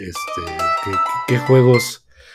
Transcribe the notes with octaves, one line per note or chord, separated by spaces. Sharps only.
D6
D#5
G4
E5
A#5
E6
B5
D4
B5
C6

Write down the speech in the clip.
Este, ¿qué, juegos